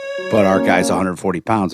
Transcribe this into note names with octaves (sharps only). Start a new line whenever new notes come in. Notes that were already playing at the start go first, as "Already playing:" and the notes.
Already playing: C#5
F#3
A#3 C#4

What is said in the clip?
but our guy's 140 pounds.